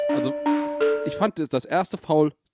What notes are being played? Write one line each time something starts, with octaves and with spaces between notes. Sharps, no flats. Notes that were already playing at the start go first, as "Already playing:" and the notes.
Already playing: D5
D4
D4
A4